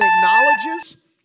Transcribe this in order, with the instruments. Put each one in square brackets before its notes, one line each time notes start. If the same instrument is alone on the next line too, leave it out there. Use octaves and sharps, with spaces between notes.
[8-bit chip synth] A5